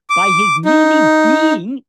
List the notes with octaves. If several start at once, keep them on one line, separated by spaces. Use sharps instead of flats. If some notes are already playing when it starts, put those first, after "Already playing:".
D6
D#4